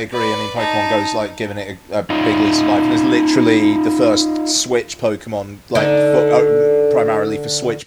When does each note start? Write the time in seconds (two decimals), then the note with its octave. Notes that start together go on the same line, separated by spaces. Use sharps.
0.12 B4 D5
0.57 D#4 A5
2.10 D#4 F4
5.75 D3 D#4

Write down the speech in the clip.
agree. I mean, Pokemon Go's like giving it a, a big lease of life, and there's literally the first Switch Pokemon, like, for, uh, primarily for Switch